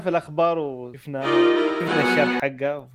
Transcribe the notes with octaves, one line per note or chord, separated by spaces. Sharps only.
D#4 F4 G4 A#4 D5 D#5
E4 A#4
F#3 B3 F#5 G#5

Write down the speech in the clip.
في الأخبار وشفناها وشفنا الشرح حقها